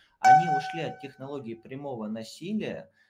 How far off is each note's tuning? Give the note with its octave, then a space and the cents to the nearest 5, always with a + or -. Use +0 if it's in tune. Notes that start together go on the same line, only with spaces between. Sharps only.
F#5 +45